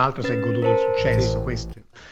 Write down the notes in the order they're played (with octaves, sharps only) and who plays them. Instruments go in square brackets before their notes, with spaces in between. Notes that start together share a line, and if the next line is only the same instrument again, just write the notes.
[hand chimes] C#4 B4 A6
A#4 C5 A5
[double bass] A1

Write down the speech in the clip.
altro si è goduto il successo, sì. questo